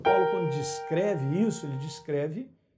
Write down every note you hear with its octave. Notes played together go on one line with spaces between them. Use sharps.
A#4 G5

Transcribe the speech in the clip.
Paulo, quando descreve isso, ele descreve